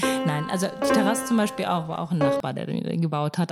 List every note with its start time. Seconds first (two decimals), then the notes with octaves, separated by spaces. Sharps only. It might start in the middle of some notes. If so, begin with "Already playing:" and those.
0.03 C4
0.82 C#4
0.90 C4
2.21 C#4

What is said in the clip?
Nein, also die Terrasse zum Beispiel auch, war auch ein Nachbar, der den gebaut hat,